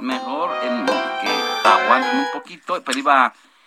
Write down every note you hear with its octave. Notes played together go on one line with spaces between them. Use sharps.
C4
E3 A#3 F#4 D#5
E4 C5 G5
F3 B3 D#4 G#4 A4 D6
F#4 C5 C#5 E5
A#4 B4 G#5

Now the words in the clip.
Mejor, en que aguanten un poquito, pero iba